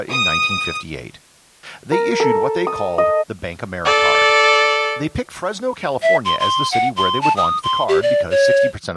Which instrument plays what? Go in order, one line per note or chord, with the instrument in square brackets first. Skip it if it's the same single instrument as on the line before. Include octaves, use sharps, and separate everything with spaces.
[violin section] D#6
[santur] A#4
A4
D#6
D#5
[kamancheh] A4 D5
[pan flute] E5
C6
C6
F#5
C6
A5
D#6
C6
G4
D5
C#5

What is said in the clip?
in 1958. They issued what they called the Bank AmeriCard. They picked Fresno, California as the city where they would launch the card because 60%